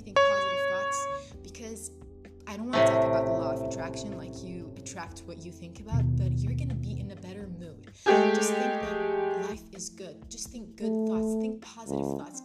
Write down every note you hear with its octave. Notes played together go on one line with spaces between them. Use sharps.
C#5
A2 C3 A3
D#2 B2
G#3 A3 G4 G#4
A3
C#2